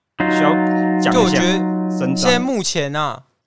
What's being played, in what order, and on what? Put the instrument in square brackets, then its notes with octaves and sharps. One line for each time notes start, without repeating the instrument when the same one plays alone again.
[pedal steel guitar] F#3 D#4 F4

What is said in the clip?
需要讲一下。就我觉得现在目前啊，